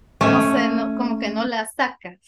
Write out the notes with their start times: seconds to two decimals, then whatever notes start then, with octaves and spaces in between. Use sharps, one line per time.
0.21 A3 C#4 C#5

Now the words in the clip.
no sé, no, como que no la sacas.